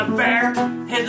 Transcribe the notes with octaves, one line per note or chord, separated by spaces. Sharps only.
A3
B3
B3
B3